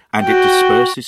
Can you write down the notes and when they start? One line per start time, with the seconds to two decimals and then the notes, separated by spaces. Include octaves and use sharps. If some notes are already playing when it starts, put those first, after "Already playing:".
0.22 F#4 G5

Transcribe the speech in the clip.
and it disperses